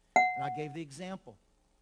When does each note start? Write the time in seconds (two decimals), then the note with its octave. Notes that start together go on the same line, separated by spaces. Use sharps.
0.16 F#5